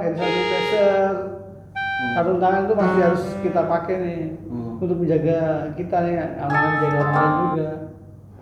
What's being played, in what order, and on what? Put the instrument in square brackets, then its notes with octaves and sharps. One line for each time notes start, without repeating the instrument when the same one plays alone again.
[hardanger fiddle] G#4 A#4
[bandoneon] G5
[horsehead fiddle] F#3
G3
[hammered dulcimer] A4 D#5 E5 G#5
G#3 A4
A#3 C4